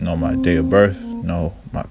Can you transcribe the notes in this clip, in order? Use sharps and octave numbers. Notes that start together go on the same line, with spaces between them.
C4
A#3